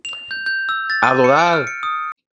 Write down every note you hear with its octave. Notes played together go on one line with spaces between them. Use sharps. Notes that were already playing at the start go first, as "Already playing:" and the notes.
F7
G6
G6
E6
A6
D#7
C#7
D7
F6
C#7
D#6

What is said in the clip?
Adorar